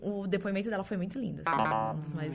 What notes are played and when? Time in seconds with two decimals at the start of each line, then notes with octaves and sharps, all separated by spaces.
1.47 E3
1.53 C#3
1.59 A2
1.65 D#3
1.71 A2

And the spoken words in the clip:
o depoimento dela foi muito lindo, assim. É um dos mais